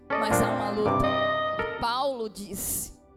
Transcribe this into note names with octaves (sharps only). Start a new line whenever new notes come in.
C#4 A4 D5 D#5
A#2 A#3 C4 D4
G2 C3 D6
D#5
A4 A#4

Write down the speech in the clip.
Mas há uma luta. E Paulo disse